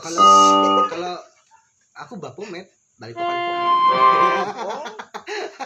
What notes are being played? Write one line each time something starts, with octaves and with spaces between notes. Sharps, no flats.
G2 D4 D#6
F4
C6
G3 C5 D6